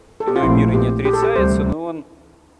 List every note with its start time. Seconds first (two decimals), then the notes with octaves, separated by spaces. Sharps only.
0.20 A4
0.28 G4
0.36 F4
0.43 A#1 A#2 A3 C4 E4
0.74 G4
1.05 G4
1.13 A4
1.23 G4
1.36 D2 C3 E3 G3 C5